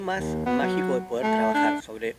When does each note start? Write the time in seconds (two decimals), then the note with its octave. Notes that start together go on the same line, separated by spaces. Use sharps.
0.18 D#2
0.46 B3
0.61 F#3
1.23 A3
1.54 D4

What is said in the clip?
más mágico de poder trabajar sobre